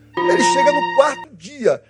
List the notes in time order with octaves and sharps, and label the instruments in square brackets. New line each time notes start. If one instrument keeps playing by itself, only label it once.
[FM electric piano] F3 [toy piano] F4 [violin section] A#5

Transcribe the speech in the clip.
Ele chega no quarto dia.